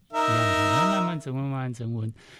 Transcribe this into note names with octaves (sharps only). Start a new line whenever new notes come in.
D#4 A#4 E5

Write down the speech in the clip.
一样哈，那慢慢增温，慢慢增温。